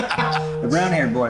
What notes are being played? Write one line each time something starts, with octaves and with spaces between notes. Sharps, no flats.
D#3
E3
D#3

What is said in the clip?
The brown haired boy.